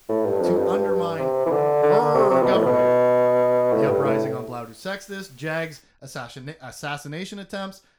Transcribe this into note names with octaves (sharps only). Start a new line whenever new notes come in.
A2
G2
F2
G2
G2
G2
C3
E3
D3
D3
D3
C3
C3
B2
A2
B2
A2
G2
A2